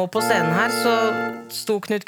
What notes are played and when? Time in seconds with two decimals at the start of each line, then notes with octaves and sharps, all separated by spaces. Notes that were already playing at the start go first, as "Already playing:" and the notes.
0.17 A#2 A4 F5 A5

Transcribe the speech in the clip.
opp på scenen her, så sto Knut